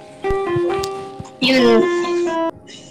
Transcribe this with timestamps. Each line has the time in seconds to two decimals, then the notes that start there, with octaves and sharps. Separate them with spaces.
0.24 G4
0.47 F4
0.70 G4
1.59 F4
1.82 F4
2.04 F4
2.27 E4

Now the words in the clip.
Yun.